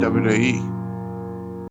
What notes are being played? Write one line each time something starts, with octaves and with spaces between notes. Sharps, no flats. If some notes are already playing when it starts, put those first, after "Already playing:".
Already playing: F#2 A#2
F#2 A#2